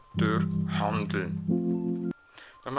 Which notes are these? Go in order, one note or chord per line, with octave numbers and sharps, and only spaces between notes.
G2 E3 G3
F3 A3 C4 F4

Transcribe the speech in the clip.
den Handel. Dann